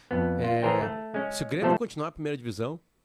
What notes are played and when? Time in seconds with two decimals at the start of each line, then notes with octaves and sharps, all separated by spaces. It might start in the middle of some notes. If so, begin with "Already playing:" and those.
0.11 F2 B3
0.44 F4
0.62 E3 G#4 A#4 C5 G5
0.82 A3
1.14 G#3 C#4
1.62 B2 F3 G3 A3 A4 C5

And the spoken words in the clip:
É, se o Grêmio continuar a primeira divisão,